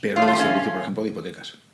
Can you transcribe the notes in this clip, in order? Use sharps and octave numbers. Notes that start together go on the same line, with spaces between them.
F4
A3
F4
G4
C#4